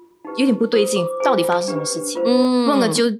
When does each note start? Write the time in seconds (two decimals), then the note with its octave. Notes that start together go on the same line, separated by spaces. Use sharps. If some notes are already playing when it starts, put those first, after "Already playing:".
Already playing: F4
0.25 D#4 G4 B4
0.72 F4 C5 D#6
0.96 D6
1.20 F4 G#4 C5 G#5
1.68 D4 G4 B4
2.15 F4 C5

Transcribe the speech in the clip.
有点不对劲，到底发生什么事情？嗯问个纠